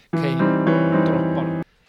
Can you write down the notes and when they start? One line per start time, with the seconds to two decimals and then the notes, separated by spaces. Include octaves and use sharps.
0.13 E3
0.39 G3 C4 D#4
0.67 E3 C#5
0.92 G3 C4 D#4